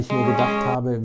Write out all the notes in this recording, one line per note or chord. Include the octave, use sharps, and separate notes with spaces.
G#3
C#4
G#3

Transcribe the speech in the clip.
ich mir gedacht habe,